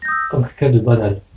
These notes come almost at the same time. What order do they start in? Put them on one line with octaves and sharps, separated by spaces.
A#6 G6 D#6 E6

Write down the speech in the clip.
comme quelqu'un de banal.